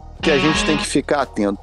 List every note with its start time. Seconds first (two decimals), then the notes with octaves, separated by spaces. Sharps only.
0.24 F#3
0.43 A#3
0.48 G#3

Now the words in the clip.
que a gente tem que ficar atento.